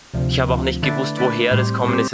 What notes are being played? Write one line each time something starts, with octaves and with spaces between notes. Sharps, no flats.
D2 C3 F3
D2 C3 F3
D3 A3 E4 B4 D5
D3 A3 E4 B4 D5
A2 G3 C4 G4 C5
A2 G3 C4 G4 C5